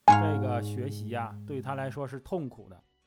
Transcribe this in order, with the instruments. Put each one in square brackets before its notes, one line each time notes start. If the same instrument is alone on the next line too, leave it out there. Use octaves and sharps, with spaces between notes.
[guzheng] G#2 C#5 F5 [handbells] G#5